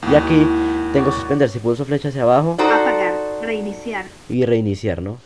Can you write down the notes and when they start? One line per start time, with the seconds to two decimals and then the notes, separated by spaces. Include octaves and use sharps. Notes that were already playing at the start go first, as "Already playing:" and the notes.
0.02 D#2 G#3 E4 F#4 G5
0.96 F#4 C#5 D5
2.58 D#4 F#4 A4 C5 D5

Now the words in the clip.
Y aquí tengo suspender, si pulso flecha hacia abajo. Apagar, reiniciar. Y reiniciar, ¿no?